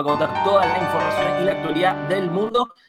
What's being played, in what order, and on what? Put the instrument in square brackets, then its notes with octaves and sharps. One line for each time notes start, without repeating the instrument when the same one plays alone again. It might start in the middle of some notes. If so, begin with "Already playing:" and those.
[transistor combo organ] G2 F#3 A3 D#4 F#4 [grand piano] A5 C6
[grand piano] G5 A#5
F#5 A5
D5
C5 D#5
[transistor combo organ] D2 D3 G3 D4 F#4 [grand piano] D5 F#5
[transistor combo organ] D3 G3 A#3 D4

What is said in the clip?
a contar toda la información y la actualidad del mundo.